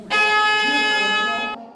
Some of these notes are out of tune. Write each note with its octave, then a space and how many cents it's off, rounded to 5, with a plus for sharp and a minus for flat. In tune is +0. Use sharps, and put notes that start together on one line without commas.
G#4 +40